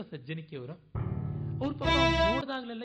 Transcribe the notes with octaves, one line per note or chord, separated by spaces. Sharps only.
D1 F#2 C3
C2 C3 E3 E4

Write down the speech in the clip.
ಸಜ್ಜನಿಕೆಯವರು. ಅವ್ರ ಪಾಪ ನೋಡಿದಾಗಲೆಲ್ಲ